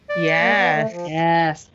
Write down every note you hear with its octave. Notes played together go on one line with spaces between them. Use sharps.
D5
A#3
B3
A3
F3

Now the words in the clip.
Yes. Yes.